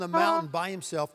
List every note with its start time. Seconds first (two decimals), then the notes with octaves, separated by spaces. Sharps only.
0.13 E4
0.19 F4
0.25 E4